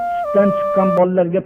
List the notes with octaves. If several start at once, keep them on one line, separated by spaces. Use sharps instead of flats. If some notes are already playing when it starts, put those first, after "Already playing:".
Already playing: F5
D5